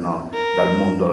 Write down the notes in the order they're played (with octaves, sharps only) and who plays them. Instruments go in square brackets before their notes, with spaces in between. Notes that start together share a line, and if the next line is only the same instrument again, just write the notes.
[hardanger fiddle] A#4